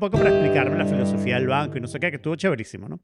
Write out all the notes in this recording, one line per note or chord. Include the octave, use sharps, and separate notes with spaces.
G2 D3 G3 E4 G4 D#5